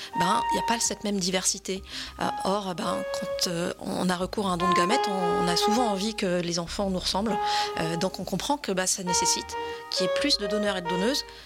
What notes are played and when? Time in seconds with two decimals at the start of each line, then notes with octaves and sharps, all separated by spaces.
0.14 A#5
2.22 G#5
2.82 C#5
4.60 F4
4.91 G#4
5.20 G#4
7.29 G#4
9.07 A#4
9.52 A#4
9.97 C#5
10.42 D#5
10.85 A#4